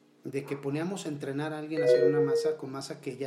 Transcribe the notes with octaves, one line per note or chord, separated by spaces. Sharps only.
B4
D#5
F#4
A#4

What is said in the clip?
de que poníamos a entrenar a alguien a hacer una masa con masa que ya